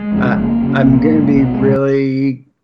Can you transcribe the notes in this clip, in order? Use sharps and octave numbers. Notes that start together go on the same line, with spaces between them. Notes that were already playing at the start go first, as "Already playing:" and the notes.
Already playing: G#3
F2 C#3
F#1 A#3
F#2 C#3
A#1
G#2
B1 B3
G#3
B2